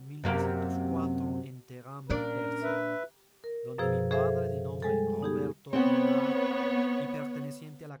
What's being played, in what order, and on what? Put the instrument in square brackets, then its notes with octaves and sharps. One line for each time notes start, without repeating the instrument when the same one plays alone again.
[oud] F#2 C3 A#3
[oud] A#2 D4 D5 [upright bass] C#4 [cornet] A#4
[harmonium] B4 E5
[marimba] A#4
F#2 B2 F3 G#4 C5 E6
G#4 A4 C5 E5 F5
G3 G#3 G#4 A4
B3 D#4 G4 G#4
[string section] B3 C#5 [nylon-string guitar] C4 C5 F#5